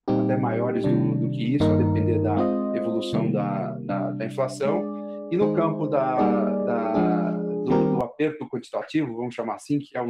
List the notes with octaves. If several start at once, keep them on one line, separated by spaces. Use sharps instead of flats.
A#2 G3 C4 D#4 G4
C3 D#3 G3 D4
G2 D#3 A#3 D#4 A#4
G#3 C4 F4 C5 D#5
C3 D#3 G3 A#3
C3 G3 D4
G#3 D4 G#4 D5
D#3 G#3 D#4 G#4 C5
G3 A#3 D#4 G#4 D5
F3 G#3 D4 G#4
D#3 G3 C4 G4 A#4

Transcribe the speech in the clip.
até maiores do, do que isso, a depender da evolução da, da, da inflação. E no campo da, da, do, do, aperto quantitativo, vamos chamar assim, que é o